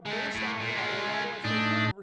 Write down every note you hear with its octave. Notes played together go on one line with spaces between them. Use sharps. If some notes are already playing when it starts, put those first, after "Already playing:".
G#3 A3
A2
A#2
G#3 F4
A2 D4 D#4